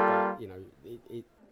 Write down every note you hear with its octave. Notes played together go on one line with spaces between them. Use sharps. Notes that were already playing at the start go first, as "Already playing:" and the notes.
Already playing: G3 A#3 F4 A4